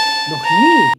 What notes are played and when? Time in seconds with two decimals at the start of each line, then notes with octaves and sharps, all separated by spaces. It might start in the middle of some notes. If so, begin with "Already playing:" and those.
Already playing: A5
0.45 A#5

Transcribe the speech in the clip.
Noch nie.